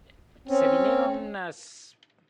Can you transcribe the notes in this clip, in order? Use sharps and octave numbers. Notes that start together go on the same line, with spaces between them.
C4 C#4